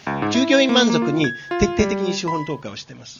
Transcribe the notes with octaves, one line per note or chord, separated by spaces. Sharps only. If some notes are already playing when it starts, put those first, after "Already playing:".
C#2
G#2
E4
A#3
A#3
F4
G#6
F4
G3
B5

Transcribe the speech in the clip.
従業員満足に徹底的に資本投下をしています。